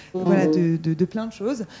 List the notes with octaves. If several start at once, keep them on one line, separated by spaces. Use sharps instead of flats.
F#3
F3
C#3
D#3